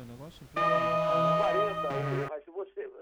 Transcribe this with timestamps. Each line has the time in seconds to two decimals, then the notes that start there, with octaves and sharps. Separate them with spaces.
0.57 E3 D#5
1.90 C#3